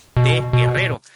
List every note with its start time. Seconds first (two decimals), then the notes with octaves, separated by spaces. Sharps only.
0.17 B2
0.53 B2